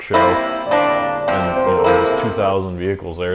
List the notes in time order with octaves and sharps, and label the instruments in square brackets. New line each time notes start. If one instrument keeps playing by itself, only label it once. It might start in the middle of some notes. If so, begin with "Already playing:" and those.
[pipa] C3 G3 A#3 E4 [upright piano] C5
[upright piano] D5
[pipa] G3 A#3 D4 [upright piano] C5
[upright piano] D5
[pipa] C3 F3 C4 [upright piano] C5
[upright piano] C5
A#4
A4
[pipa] C3 F3 A#3 E4 [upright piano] A#4